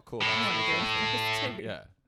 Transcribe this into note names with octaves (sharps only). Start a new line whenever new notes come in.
A2